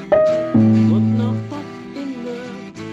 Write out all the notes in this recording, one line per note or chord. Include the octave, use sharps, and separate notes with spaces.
D#5
A2